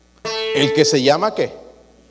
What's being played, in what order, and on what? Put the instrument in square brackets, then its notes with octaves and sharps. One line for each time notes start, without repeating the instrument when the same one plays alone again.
[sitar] A3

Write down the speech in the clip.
el que se llama qué?